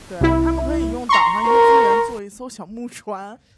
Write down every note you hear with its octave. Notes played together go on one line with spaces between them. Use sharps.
C2 E4
A#5 C6 C#6
A#4